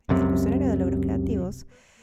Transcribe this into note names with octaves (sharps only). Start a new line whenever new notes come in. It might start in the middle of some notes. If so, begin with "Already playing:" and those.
C#2 F#2 C3